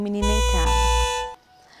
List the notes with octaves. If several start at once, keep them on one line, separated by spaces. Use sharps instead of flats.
A#1 B4
B4 A5